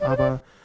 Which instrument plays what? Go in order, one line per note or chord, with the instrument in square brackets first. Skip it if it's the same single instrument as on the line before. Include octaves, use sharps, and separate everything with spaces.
[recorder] D5
C5
D5